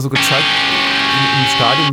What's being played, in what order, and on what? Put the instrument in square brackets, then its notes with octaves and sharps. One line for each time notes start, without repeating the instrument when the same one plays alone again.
[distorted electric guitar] C#4 G4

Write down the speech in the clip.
so gezeigt in, in einem Stadium,